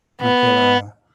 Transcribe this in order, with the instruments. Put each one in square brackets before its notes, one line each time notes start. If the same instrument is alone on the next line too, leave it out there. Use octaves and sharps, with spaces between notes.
[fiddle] B3